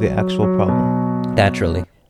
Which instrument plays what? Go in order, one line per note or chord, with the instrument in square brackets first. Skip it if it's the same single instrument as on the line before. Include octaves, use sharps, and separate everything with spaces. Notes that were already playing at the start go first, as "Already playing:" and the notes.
Already playing: [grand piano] F#3
F#3
F#3
B2